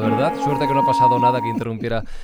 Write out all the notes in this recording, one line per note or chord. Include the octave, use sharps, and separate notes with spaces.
A#3 C#4 G#5
A#5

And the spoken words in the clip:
verdad. Suerte que no ha pasado nada que interrumpiera